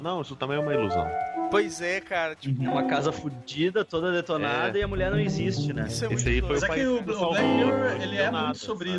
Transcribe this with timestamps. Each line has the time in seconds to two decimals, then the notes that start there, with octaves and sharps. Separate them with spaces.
0.56 D5
0.71 A4
0.89 F5
1.04 F#5
1.36 E4
2.68 C4 F#4
4.81 G1
4.97 C3
5.13 D#3
5.26 G3
5.40 A#2
5.57 D3
5.76 D#2
5.89 A#2
6.11 B2
6.25 A#1
7.37 G#2 B3 C4 D4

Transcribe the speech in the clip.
Não, isso também é uma ilusão. Pois é, cara. Tipo, É uma casa fudida, toda detonada, e a mulher não existe, né? Isso é muito Esse aí foi. Mas é pai que o, o Black salvou, Mirror, ele é nada, muito sobre sabe?